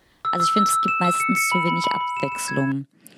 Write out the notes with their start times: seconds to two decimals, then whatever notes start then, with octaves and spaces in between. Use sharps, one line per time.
0.25 E6
0.40 E6
0.57 E6
0.73 E6
0.88 E7
1.05 E6
1.20 C#7
1.36 C#7
1.52 B5
1.68 B5
1.84 B5
2.01 B5
2.17 E7
2.32 E7
2.48 G#6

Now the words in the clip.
Also ich finde, es gibt meistens zu wenig Abwechslung.